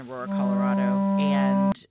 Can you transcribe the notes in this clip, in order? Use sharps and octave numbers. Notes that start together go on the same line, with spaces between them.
G3